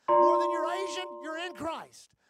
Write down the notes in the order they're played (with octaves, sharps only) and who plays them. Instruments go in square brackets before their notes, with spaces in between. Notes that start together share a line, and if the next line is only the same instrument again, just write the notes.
[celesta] F4 D5 A#5 C6